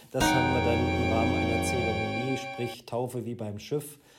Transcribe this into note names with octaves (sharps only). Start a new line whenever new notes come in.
G#1 F2 D#4 C#5 F#5 G5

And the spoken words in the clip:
Das haben wir dann im Rahmen einer Zeremonie, sprich Taufe wie beim Schiff,